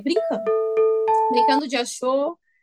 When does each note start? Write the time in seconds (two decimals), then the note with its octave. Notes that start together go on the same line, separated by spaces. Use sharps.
0.16 E5
0.47 A4
0.77 A4
1.08 A5
1.37 A5